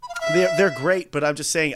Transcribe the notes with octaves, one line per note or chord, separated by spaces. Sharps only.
B5
F5
F6
E5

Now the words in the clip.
They're they're great, but I'm just saying.